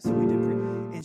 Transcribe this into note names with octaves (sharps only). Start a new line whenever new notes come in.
A#2 F3 G3 A3